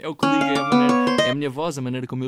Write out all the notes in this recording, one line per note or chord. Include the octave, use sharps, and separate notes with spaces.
C#4
F5
D6
B3
C#5
C5
D#5